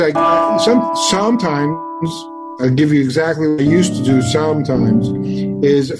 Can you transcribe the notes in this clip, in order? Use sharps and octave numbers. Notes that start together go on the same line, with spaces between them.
D4 E4 G#5
A2 E3 F#3 D4 D#5
F5
G#1 C3 F#3 G3 D4
G3